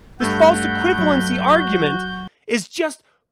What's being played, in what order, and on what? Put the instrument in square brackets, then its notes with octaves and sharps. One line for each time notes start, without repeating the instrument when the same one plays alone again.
[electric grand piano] G2 A3 E6 [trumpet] F#5 [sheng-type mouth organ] G6
[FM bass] F#3
[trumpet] F#4